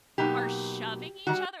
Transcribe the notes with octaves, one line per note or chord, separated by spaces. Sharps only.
B2 F#3 A#3 D#4 G4
D#3 G3 F#4